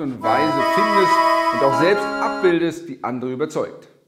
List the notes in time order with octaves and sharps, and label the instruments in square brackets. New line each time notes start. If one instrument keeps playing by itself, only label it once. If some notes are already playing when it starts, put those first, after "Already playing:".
[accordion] A2 E3 C4 [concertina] E4 [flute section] B5
[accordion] D#5 E5 C#6
G#3 C#4 F6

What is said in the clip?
und Weise findest und auch selbst abbildest, die andere überzeugt.